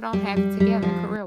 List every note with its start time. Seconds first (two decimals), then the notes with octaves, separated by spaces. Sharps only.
0.13 G3
0.36 G3
0.60 G3
0.82 F3